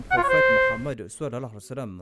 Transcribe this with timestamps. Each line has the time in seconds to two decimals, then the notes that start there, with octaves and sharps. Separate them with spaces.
0.11 F#5
0.17 F4
0.23 C#5
0.29 C5